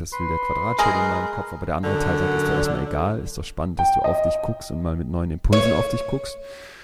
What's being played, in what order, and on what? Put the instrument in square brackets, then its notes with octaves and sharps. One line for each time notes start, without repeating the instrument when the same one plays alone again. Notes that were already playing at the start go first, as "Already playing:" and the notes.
[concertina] B4 C6
[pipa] G#3 G#4 A#4
[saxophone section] F#2 D3
[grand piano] G5
D#5
[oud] C#5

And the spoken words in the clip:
Das will der Quadratschädel in meinem Kopf, aber der andere Teil sagt, ist doch erstmal egal, ist doch spannend, dass du auf dich guckst und mal mit neuen Impulsen auf dich guckst.